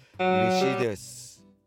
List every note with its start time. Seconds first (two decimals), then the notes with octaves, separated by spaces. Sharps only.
0.20 F#3
0.61 G3